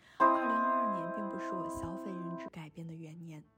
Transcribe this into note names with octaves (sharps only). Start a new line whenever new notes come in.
C4 E4 C5 D#5